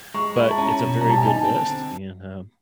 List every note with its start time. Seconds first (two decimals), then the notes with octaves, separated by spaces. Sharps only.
0.14 G#3 C#6
0.36 E4
0.51 A5
0.58 C#4 A#5
0.80 B2
1.01 G3 A#5
1.09 A5
1.17 G#5
1.23 D#4 A5
1.45 C4
1.67 D3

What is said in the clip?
but it's a very good list. And um,